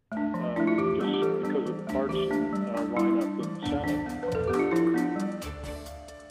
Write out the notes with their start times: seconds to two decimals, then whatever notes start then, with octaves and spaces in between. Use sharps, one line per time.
0.12 A3
0.17 D4
0.34 F3
0.56 A3 D4 E4
0.67 F4
0.78 E3 G4
1.00 G3 B3 D4
1.14 G4
1.22 E3 A4
1.43 G3 B3 D4
1.66 E3
1.87 A3 D4
2.09 E3 G4
2.31 A3 D4
2.53 G3
2.75 D4
2.97 G3 E4
3.19 D4
3.40 E3
3.62 B3 D4
3.84 E3 D4
4.06 B3 D4
4.23 F3 B4
4.35 A4
4.47 B3 G4
4.55 D4 F4
4.71 F3 E4
4.94 B3 D4
5.16 G3